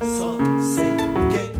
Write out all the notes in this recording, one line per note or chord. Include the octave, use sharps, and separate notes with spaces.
A#3
C#3
E4
F#3